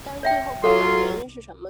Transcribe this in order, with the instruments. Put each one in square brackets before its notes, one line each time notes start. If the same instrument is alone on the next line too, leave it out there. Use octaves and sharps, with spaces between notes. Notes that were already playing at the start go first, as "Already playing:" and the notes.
[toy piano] C#5 E5 G5
[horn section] F#3 F4 [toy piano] A4 [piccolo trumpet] C6